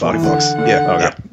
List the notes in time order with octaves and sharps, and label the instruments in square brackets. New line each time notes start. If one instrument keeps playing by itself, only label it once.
[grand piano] E3
[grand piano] D3 [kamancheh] F#5
[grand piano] D3 [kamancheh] F#5